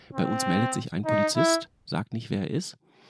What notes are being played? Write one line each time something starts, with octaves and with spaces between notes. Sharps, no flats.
C4
D#4
E4